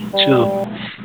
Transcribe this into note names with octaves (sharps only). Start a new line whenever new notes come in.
G3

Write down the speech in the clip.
to